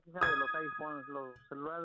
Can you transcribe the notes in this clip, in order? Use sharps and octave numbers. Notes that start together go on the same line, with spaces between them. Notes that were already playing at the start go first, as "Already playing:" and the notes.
D#6 G#6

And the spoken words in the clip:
queja de los iPhones. Los celulares